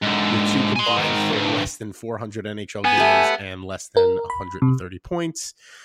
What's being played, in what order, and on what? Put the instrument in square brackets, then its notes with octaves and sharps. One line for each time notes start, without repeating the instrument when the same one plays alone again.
[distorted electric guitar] G#2 D3
G#5 C6
G#2 D#3
D2 G2
[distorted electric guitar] B3 [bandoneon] G#5
[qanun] A3 G4
[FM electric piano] A#4
B5
C3